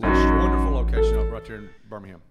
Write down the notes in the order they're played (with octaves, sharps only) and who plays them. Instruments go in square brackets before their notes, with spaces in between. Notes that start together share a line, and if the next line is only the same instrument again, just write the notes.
[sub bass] A1 [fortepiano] F#2 D#4 F#4
[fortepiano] A4